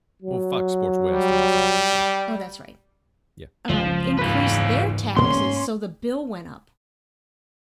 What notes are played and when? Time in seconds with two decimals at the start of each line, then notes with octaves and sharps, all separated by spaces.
0.22 F#3
1.11 G3
3.69 F#1 C#2 F3
4.19 E2 G#2 F4 B4
5.17 G#2 A#3 B3 C#4 C6